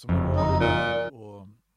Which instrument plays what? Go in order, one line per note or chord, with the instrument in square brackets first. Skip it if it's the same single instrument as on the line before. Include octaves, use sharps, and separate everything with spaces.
[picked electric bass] F#1 F2
[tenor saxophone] D#4
A#2